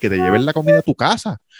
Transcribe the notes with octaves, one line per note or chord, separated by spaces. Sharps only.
F#4
D5